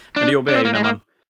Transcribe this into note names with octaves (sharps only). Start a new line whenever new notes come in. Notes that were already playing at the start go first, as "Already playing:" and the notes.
D4
D4
C4
A#3
G#3
A#3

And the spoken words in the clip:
Men det jobbiga är ju när man